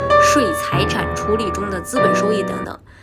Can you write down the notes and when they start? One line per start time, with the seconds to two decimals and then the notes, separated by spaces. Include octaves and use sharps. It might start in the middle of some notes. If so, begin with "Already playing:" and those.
Already playing: E1 E2 B2 G3 C#5
0.10 D5
0.72 E1 D#2 D3 F3
1.96 A#2 F#3 B3 D#4 G4 D5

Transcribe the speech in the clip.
税财产处理中的资本收益等等。